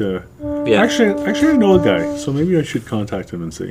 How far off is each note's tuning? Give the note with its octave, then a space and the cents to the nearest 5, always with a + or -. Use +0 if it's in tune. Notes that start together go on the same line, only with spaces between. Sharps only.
D4 -5